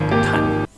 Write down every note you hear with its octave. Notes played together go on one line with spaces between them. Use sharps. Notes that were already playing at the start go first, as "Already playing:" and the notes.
Already playing: G#1 F3
A#3 G4
D#4